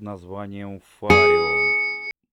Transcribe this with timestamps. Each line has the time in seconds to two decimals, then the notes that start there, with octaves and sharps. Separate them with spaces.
1.10 G#4 C#7